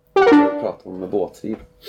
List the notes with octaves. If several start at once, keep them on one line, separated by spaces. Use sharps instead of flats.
G4
F#5
A#4
D4